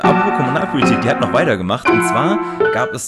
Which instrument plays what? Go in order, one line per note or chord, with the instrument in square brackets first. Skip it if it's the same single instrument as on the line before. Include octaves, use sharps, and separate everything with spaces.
[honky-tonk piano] A#1 F#3 F#4 A5 D6 E7
A#1 F#3 C4 E6 D#7
F3 E4 F#5 C6 F#6 D7
A4 F#6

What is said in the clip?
apropos Kommunalpolitik, die hat noch weitergemacht. Und zwar gab es